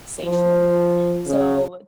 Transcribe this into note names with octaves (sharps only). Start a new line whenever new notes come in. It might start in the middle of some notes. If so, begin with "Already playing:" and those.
F3
C#3